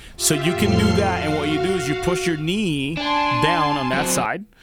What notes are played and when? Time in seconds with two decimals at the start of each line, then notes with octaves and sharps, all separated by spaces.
0.16 F4 G4 E5
0.52 F2 A2 A4 C6 F6 C7
1.07 F#4 F5
2.97 D4 G#5 A5 C6
3.93 F#3 C4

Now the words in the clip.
So you can do that. And what you do is you push your knee down on that side.